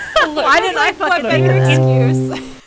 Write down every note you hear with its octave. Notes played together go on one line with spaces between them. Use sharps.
C3